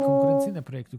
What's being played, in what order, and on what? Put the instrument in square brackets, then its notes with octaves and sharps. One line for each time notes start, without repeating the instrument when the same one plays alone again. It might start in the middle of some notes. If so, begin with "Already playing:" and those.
Already playing: [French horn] C#4